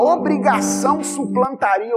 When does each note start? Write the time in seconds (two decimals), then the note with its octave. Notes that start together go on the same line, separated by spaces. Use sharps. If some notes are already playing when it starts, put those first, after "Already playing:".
Already playing: B3 G4
0.18 G3
0.53 D4
0.87 F4
1.22 G3